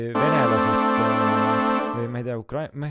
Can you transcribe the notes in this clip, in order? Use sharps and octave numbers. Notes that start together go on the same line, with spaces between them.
A3 C4 D4